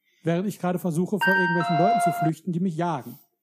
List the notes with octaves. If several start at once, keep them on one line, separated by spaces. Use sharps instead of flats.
A#5 G6
F5 E6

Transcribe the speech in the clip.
Während ich gerade versuche, vor irgendwelchen Leuten zu flüchten, die mich jagen.